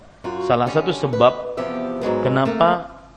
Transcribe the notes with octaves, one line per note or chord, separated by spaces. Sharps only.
F#2 F4 F#4
D3 G3 C#4
B4
E2 C3 F3 B3 G4 E5
G#2 F#3 G#3 B3
A3 A#3 A#4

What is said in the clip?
salah satu sebab kenapa